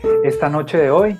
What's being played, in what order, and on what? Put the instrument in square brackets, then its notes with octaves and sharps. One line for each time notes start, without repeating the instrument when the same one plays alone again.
[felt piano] A4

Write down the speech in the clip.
esta noche de hoy.